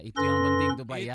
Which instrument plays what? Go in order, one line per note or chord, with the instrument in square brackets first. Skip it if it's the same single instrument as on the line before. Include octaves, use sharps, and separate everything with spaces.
[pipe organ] F#2 C#4 A4 B4 C6 A#6